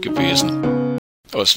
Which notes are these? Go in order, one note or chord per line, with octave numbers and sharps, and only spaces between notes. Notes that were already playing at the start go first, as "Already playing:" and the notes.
Already playing: F#3
D#4
C#3 C#4
C#4
D#4
C#3 B3